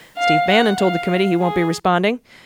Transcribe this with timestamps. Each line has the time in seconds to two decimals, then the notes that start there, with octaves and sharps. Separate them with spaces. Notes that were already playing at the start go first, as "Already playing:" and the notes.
0.17 F5
0.48 F#5
0.79 F5
1.40 G#4